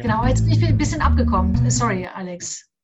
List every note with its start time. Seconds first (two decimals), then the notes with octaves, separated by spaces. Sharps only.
0.07 A#1
0.23 A1
0.69 G#2
0.83 E1
1.04 D#2
1.37 D#2
1.54 B2
1.75 C4